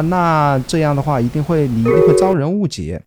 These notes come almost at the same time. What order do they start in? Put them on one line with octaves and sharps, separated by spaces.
A#4 G#4 F#4 C#5